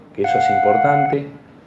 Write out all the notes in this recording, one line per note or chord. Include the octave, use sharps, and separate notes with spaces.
F5 F#5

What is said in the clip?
que eso es importante,